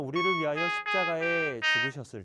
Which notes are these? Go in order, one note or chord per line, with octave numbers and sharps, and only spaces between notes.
C#6
G#4
G#4
G4
D#4